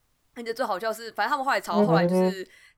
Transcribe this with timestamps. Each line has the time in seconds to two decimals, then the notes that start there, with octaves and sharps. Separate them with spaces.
1.73 G#3
1.84 E3
1.96 F3
2.07 F#3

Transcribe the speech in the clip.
而且最好笑是，反正他们后来吵，后来就是。